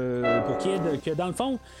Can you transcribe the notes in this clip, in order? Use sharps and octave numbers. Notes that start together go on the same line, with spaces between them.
G2 D3 F#3 C#4 E5